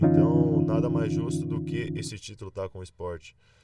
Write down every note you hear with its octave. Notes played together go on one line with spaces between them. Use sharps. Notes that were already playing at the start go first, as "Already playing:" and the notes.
F#2 D3 E3 C#4 D#4 F4